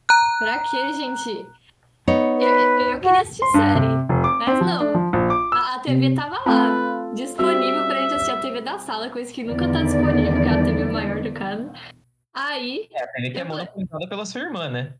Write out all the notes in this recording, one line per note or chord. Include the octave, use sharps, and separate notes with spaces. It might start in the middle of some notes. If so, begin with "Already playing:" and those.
A#5 F#6
B3 D#4 C#5
B4
F#4
C6
G2
C3
F1
D6
C4
F3
D4
F3
A#1
D6
E6
C3
A3 C4 F4 A4 B4
G3 C4 F#4 E5
E2 D3 D#3 G3 B3 D5